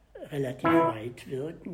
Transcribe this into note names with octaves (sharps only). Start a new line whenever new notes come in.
E3 E4